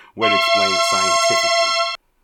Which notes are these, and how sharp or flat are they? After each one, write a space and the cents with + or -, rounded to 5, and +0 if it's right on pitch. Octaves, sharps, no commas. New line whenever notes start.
E5 +40 C6 +40